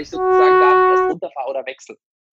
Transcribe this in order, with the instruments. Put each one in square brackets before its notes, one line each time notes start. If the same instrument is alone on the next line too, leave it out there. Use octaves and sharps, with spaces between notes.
[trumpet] F#4